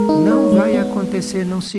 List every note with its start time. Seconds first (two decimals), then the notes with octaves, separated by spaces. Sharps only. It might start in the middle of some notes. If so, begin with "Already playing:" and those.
Already playing: G#3 A#4
0.09 D#4
0.31 C#5
0.52 G#3
0.73 B3